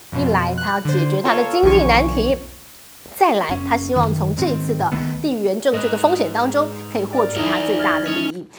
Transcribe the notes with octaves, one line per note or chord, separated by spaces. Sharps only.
F2 B2
F#6
D3 C5
F4 A4 A#4 C#5
B1 E2 D3 F3 G#5 C#6
F#1 C#4
F#2 D#3
G#2 D#3 C4
C#2 D#3 A3 B3
G#2 B4 D#5
A#4 D5
E2 D#4 E4 D5 E5
F6 G#6 A6
G#3 A3 C#4